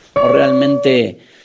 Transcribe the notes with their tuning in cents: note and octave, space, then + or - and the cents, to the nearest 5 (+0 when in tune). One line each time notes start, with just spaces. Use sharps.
D5 -45 C#6 +0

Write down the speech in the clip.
o realmente